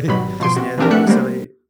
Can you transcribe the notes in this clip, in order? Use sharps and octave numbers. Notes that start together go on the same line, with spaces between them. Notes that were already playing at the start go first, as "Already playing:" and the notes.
G#1 B2 F#3 G3 B5
B2 F3 C6 D7
C3 F#4
E3 F3 C4 D4 G4 A#4
E3 A3 E5 F#5 F#6 C#7
G3 G#3 A#3 A#4 C5